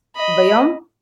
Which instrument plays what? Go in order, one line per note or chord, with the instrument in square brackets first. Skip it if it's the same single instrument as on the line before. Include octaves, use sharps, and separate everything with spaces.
[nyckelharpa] D#5 [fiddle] B5